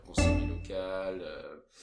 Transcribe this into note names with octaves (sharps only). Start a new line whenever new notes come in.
G1 F2 D4 E7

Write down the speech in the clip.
consommer local, euh,